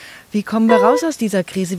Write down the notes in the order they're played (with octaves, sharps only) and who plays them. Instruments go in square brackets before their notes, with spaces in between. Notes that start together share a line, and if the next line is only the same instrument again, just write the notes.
[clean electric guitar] B4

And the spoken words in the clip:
Wie kommen wir raus aus dieser Krise?